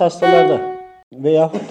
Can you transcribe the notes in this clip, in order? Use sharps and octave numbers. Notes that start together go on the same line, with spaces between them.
F#4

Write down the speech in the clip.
hastalarda veyahut